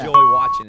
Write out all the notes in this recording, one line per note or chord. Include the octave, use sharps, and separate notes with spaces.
C#6